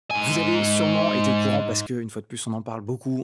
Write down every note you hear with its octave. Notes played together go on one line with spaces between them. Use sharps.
G#2 G#5